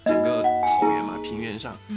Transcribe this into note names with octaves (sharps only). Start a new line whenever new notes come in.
A#3 D#4 F#4 D#5
D#5
F#5
G#5
A#3 D#4 G#4 A#5